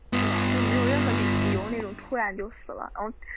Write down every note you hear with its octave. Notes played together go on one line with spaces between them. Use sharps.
G2 B3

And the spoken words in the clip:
对吧？就没有任何理理由那种突然就死了，然后，